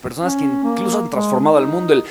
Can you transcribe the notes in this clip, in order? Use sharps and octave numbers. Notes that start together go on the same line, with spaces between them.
C#4
A#3
G#3
D#4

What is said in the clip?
personas que incluso han transformado al mundo